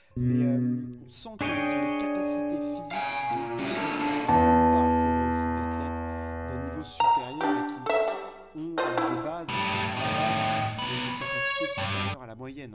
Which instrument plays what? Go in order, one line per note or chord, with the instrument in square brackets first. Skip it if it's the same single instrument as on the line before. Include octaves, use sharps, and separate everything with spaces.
[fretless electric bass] B2
[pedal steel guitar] D4 G#4 C#5 D#5 G5
[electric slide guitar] F5 G5 G#5
A#2
G3 C#4 E4 F#4 G4
D3 A#3 A#4 A5
D4 G#4 A4 F5 A5
[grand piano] E2 [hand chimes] A5
[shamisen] A#5
D4 G4
A4 E5
G3
F4 C5 D#5
E4
[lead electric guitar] A2 G3
A2 D#3
C3 B3
C#5
G2